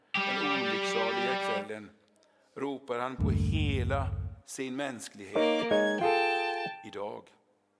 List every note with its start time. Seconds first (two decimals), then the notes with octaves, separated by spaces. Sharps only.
0.15 G3 G4
3.18 B1 E2 G2 D3 A3 A#3
5.35 A#3 D#4 A#4 C#5 D6
5.71 G#3 D#4 C#5 G#6
6.01 F4 G#4 A4 G5 A5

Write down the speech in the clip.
den olycksaliga kvällen ropar han på hela sin mänsklighet idag.